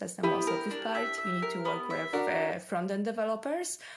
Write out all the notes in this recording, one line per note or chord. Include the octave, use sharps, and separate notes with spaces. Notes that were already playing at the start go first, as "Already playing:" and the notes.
B3 E4 G4
A#4
D4
E5
E5
A#4
B3
E5
D4 F#4 A#4